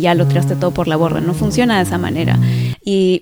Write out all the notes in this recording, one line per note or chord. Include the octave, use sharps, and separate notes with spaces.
C#3
D#3
D2
G2
B1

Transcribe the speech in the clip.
ya lo tiraste todo por la borda, no funciona de esa manera. Y